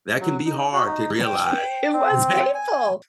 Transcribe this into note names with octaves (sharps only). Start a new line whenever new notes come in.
F#3
D#4
F#4
D#4
G5
C4
G#5